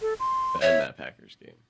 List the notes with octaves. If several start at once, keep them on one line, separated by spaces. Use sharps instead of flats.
A4
C6
C#5 E5